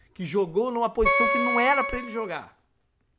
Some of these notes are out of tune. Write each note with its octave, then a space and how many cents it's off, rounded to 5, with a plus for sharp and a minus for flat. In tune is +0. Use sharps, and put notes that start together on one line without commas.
C#5 +10